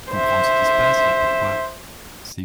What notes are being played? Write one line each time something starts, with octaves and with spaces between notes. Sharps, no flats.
C5 E5